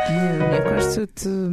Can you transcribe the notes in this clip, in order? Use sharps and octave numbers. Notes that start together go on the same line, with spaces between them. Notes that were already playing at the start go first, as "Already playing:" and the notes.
Already playing: D#5 F#5
F#3
C#2 B4 D#5
A#4 C#5
C#2 A#4 C#5
F#4 A#4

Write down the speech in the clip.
Не, мне кажется, это